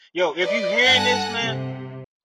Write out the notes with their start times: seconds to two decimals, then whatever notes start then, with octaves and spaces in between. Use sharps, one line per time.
0.41 B4 D5 D#5
0.82 G2 A4 F#5 G#5 F#6 A#6
1.39 C3